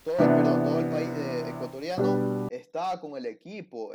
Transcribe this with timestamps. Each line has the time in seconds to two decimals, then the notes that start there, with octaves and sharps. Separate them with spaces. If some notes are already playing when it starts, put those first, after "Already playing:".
0.18 C3 E3 B3 D4
1.97 B2 G3 D4 G4 B4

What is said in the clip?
todo el, perdón, todo el país de, ecuatoriano estaba con el equipo.